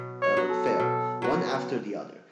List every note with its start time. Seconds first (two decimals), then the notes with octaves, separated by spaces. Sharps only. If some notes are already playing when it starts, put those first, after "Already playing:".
Already playing: B2 F#3 B3 F#4
0.22 C#5
0.37 F#3 B3 F#4
0.50 A4
0.80 B2
1.22 F#3 B3 F#4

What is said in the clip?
uh, fell, one after the other.